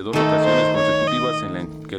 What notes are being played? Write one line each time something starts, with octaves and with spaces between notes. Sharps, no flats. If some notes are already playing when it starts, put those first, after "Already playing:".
D#3 A3 D#4 A4
C5
C#5
D#5